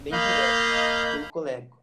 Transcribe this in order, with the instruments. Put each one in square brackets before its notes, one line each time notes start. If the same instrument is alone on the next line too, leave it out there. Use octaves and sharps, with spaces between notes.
[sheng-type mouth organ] A#3 B5 G6 [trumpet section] D#5 F5